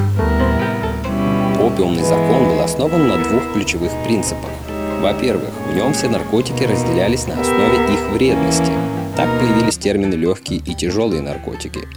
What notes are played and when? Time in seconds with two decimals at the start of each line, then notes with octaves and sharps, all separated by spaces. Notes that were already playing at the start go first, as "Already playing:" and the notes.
0.17 G3 B3 E4 A#4
1.07 B2 G3 C#4 E4 G4
1.96 E3 G#3 B3
2.86 B3 E4 A#4 E5
3.76 B2 G#3 D#4
4.65 G#3 D#4 G4 C#5 E5
5.55 A#2 G#3 C#4 G#4 C#5
6.45 B2 A#3 D#4
7.34 B3 G4 A#4 E5
8.24 E3 A#3 C#4
9.14 B2 A#3 D#4 A#4